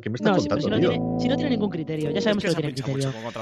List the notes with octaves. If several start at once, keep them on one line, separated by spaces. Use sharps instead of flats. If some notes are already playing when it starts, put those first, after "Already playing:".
D4
A1 B3
F#1 A#4